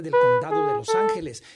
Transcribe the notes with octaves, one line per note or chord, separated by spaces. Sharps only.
B4
G#4
A4